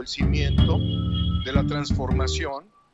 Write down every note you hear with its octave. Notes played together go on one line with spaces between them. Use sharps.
C#2 F#2
D1 F2
D3
F#1
D#2